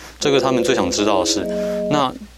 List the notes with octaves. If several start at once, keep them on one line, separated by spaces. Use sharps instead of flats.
G#3 F4 F#4 B4 C5 D5
D#4 E4 G#4 C5 D5 E5
F#3 A#3 G#4 D#5